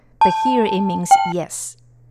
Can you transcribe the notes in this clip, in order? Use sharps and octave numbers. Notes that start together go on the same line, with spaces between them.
A5
G5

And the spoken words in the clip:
but here it means yes.